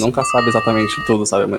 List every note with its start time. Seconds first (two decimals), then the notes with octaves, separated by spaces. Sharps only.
0.21 D6
0.30 D#6
0.38 A#6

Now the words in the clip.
nunca sabe exatamente tudo, sabe?